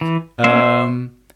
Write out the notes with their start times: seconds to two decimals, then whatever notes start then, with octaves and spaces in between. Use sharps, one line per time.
0.01 E3
0.44 A#3 C#4 C5 E5